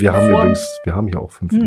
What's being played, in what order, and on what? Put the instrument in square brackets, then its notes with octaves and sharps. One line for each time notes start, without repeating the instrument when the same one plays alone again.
[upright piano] D5 [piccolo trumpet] D#5